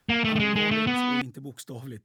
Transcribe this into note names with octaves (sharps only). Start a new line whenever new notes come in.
A#3
A3
A3
G#3
G#3
A3
B3